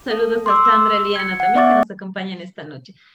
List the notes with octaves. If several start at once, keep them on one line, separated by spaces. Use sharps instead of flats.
A4
C6 D6 E6
E6
G#6 C#7
F#5
B3 D5 E5 C#6 D6 A6